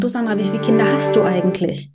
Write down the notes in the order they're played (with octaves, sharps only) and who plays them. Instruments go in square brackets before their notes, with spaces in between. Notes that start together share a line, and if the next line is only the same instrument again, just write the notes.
[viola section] D3 G3 D4 G4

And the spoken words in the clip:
Du Sandra, wie viele Kinder hast du eigentlich?